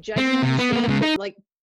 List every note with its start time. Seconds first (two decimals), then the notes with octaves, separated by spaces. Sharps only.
0.17 C4
0.43 C3
0.59 B3
0.73 A#3 B3
0.88 C#3 G#3
1.02 D#4